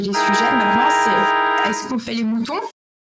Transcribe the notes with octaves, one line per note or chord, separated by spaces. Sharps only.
D#4 E4 G#4 A#4 G5 A#5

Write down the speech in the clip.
les sujets. Maintenant, c'est est-ce qu'on fait les moutons